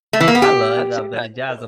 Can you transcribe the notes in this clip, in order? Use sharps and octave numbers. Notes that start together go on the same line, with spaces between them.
A3
E3
A#3
B3
G4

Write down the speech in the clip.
خلى هذا إذا بالاجازه.